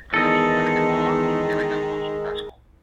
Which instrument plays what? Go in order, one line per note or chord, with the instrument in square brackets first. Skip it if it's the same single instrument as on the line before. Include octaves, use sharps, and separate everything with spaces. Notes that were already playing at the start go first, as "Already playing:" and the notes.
[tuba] E2 [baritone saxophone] D#3 [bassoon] G#3 [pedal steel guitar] A4 D#5